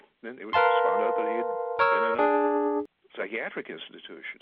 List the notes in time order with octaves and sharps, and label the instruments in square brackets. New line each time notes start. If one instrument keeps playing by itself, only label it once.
[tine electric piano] A#4 B4 F5 A5 C6
A#4 C#5 C#6 E6
D4 G#4